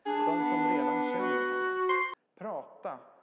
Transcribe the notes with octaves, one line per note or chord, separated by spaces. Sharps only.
D4 G#4
B3
F#4
C6